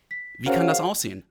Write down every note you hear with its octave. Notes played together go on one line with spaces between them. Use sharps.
B6
C#4 F#4 G#4 A#4 C5 C#5 F5 F#5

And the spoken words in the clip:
Wie kann das aussehen?